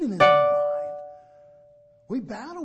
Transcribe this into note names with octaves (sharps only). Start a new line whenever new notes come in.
D5 F#5